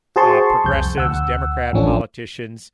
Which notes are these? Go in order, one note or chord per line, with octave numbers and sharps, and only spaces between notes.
F#4 G#4 C5 A5 C6 C#6
C2 F2 G6
D2 F#5 E6
A1 F3 C#4 D4 A4